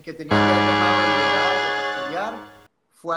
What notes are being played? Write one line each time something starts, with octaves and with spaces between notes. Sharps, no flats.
G#2 G3 G#4 C#5 F#6 A6